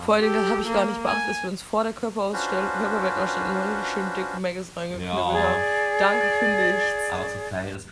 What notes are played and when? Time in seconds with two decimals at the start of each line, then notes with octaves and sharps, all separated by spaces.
0.19 G4 A4
0.67 A#3
1.06 G#5
2.33 C#4 D4 F4 F#4 B4 C5
5.34 G#4 D5